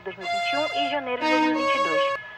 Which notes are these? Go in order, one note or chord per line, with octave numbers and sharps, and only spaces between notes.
F5
D#4 A#5
C#5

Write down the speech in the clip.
de 2021 e janeiro de 2022.